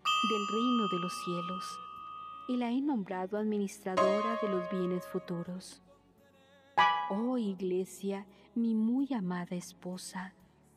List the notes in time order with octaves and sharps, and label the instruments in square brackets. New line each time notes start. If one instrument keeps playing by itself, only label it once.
[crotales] D6 D#6 E7 G7
[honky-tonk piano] C#5 D#5 C6 C#6
[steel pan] G#5 B5 D6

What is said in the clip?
del reino de los cielos, y la he nombrado administradora de los bienes futuros. Oh Iglesia, mi muy amada esposa,